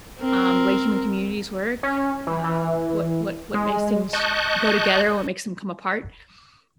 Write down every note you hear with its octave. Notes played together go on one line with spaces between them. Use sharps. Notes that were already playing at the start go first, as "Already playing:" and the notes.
C4 A#4
C#4
E3
E3
G#3
D#5 A5 C#6 F#6 G6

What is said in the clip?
um, the way human communities work uh, what what what makes things go together what makes them come apart